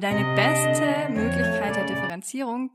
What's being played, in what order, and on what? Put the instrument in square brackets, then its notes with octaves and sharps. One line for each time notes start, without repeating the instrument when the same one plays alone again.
[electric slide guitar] C3 [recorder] D#5
[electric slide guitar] D4
D3
C4
[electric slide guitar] F2 [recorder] C#5
[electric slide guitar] A3
[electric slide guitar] C#3 [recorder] D5
[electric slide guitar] C#3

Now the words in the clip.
deine beste Möglichkeit der Differenzierung